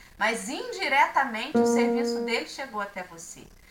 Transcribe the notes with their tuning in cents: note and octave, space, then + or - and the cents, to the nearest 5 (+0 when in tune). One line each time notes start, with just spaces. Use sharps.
A#3 +20